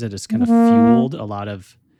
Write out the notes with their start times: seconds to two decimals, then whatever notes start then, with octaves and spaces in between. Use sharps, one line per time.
0.30 A3
0.38 B3
0.47 A#3